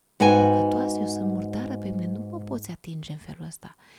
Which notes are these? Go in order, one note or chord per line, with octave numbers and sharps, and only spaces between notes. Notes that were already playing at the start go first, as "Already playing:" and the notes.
G#2 B3 F#4 G5 G#5